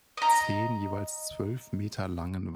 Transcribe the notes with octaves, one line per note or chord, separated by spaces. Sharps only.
D#5 A#5